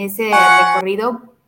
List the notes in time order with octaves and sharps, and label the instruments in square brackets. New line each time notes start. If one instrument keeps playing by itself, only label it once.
[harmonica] F3 F#5 C#6 [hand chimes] G#5